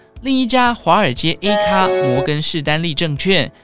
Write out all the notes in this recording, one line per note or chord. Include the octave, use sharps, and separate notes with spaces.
D#5 G#5
F#4 C#5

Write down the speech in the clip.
另一家华尔街 A 咖摩根士丹利证券